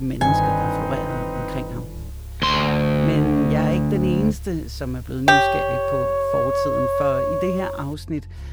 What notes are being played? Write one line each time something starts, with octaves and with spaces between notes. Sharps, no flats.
G1 D#3 C4 D#4 B4 G#5 C#7
D2 C6
G4 C#5